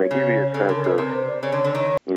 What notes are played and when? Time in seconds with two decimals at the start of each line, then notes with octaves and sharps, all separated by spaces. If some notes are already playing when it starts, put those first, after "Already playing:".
Already playing: C#5
0.11 C#3
0.54 C#3 A4
0.66 A#4
0.69 D3
0.76 A#4
0.84 C#3 B4
0.98 C3 A#4
1.13 C5
1.27 D5
1.42 C#3 C#5
1.52 D3
1.64 D3
1.75 D#3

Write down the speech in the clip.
they give you a sense of, you